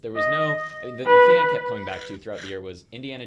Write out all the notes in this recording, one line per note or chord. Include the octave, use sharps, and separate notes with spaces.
D#5
B4